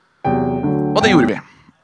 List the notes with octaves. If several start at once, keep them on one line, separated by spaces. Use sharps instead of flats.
E2 C3 F#3 G5
D2 D3 F#3
E2 B2 F#3 G5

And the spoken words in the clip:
Og det gjorde vi.